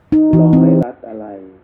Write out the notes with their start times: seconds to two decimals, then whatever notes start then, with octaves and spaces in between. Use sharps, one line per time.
0.12 D#4
0.33 E3
0.53 C4